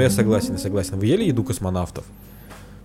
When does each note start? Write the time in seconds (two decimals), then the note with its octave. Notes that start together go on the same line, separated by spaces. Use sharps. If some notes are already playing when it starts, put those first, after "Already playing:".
0.09 G3
0.21 G#3
0.32 A#3
0.43 C4
0.54 C#4
1.21 C4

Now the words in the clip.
я согласен, я согласен. Вы ели еду космонавтов?